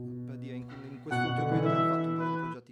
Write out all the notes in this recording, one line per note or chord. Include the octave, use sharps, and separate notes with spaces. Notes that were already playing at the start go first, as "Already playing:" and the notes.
Already playing: B2
B2 F#5
B2
D3
E3
E5
B4